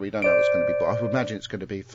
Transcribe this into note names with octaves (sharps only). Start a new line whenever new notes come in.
C5 D5 D7